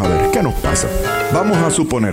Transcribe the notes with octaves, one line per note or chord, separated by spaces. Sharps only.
D#4 G4 A4
G5
F#3 G3 C#5
A2 G#4 A4 F5
E3 F#3 G3